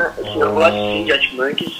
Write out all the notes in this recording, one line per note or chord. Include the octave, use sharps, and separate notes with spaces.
G#2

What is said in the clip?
assim, eu gosto sim de Arctic Monkeys.